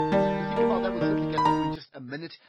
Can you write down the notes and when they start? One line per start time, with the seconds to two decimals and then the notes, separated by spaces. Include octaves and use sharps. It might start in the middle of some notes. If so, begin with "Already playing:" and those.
Already playing: D#3 A5
0.12 G3
0.56 A#3
1.01 D#3
1.38 B5
1.45 D#3 A#5